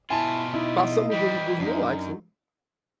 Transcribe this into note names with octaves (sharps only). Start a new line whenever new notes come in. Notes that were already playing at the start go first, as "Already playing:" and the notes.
B2 E4 F4 G#5 A5
D#4 E4 D#5
E3 G3
F#2 D4 D#4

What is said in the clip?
Passamos dos, dos mil likes, viu?